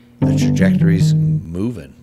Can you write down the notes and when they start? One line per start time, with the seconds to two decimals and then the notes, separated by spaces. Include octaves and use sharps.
0.22 G1 G2 D3 C4
0.41 B3
0.61 F#3
0.81 E3
1.00 D#3